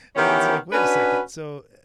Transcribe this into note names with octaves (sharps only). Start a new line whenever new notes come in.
D#3 E3 B3 C#4 G4 A#4
C#4 D4 F#4 B4